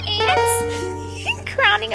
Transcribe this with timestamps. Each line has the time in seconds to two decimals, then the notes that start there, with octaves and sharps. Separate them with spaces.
0.20 A4
0.28 F#5
0.37 A#4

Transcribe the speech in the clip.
ants crowding